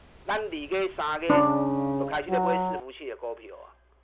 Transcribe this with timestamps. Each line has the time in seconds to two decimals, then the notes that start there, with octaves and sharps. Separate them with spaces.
1.30 C#3 D4
2.29 F#3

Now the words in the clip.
那二个三个都开始在买伺服器的股票啊，